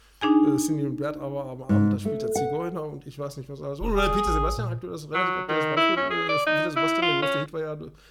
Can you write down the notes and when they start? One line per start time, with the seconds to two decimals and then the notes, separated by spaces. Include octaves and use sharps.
0.21 D4 D#4 G#4 G#5
1.69 G#2
2.05 A3
2.35 F#5
3.81 E1
3.96 G#4
4.26 A1
4.57 A#2
5.14 F#3
5.49 D#3
5.77 E4
5.97 C#4
6.10 G#4
6.29 D5
6.46 D#4
6.76 E4
7.02 F4
7.22 C#4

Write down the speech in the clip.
äh, Cindy und Bert aber am Abend, da spielt der Zigeuner und ich weiß nicht was alles. Oder Peter Sebastian, aktuelles, relativ aktuelles Beispiel. Äh, Peter Sebastian, der größte Hit war ja,